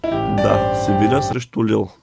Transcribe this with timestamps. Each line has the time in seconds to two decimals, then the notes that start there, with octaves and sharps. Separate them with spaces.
0.04 E4
0.11 A1 G4
0.38 D5
0.49 G2 G4 C5
0.88 G2 G4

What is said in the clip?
Да, Севиля срещу Лил.